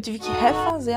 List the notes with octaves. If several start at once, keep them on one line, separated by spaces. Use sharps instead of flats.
D#4 F#4 A4 D#6